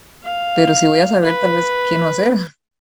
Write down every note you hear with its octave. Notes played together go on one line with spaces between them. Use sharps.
F5
B4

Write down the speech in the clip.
pero sí voy a saber tal vez qué no hacer,